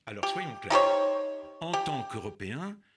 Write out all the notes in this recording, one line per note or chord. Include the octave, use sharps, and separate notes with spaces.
G4
D#4 G4 C5 C#5
G4